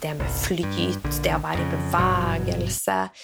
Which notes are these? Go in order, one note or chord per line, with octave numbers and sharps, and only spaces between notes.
G1 C2
G2
A#1 D3
F2 C#3
G#1 G2 B2 F#3